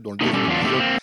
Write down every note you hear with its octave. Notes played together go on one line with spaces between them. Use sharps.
A3 A#3 D4 D#4
G3 C#4 G4 A4
E2 F#3 D4 F4
A3 C4 D#4 E4 G4 A4
A#3 C4